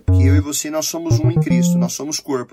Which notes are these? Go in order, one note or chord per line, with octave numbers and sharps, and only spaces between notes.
F#2
A#2
B2
D#3
F3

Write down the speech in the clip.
Porque eu e você, nós somos um em Cristo, nós somos corpo.